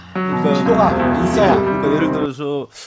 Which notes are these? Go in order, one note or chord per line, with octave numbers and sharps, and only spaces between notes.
F#3
B2
F#3
C#2
E1
E2
E1
C3
G3
G3
D#3
C4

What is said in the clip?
그러니까 아, 인지도가 뭐 있어야. 인지도. 그러니까 예를 들어서